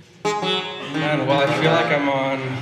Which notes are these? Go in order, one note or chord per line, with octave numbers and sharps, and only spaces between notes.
G#3
F#3
D#3
D#3
C#3
A#2
C3
A#2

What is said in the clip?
Amen. Well, I feel like I'm on